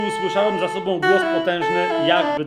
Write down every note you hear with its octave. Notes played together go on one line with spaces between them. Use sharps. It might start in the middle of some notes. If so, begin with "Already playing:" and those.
Already playing: A4
F#4
E4
A4
E4
E4
D4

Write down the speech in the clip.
usłyszałem za sobą głos potężny, jakby